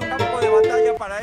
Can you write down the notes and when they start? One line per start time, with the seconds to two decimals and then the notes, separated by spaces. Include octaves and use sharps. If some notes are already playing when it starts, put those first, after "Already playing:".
0.01 E4
0.19 F4 A#4 E5
0.42 A4
0.64 F4